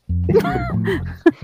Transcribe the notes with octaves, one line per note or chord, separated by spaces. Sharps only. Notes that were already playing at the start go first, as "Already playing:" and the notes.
F2
E3 G3 D4
B1
A2 F3
F1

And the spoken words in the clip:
Es un bribón. es